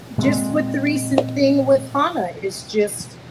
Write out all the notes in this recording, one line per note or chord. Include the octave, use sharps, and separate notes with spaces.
A#2 G#3 C4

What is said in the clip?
just with the recent thing with Hana is just